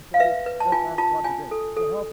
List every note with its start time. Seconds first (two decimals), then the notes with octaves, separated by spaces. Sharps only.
0.14 F5
0.20 B4 E5
0.46 B4
0.60 A5
0.72 F4 G#5
0.98 F4 A5
1.24 F4 G#5
1.51 A4
1.77 A4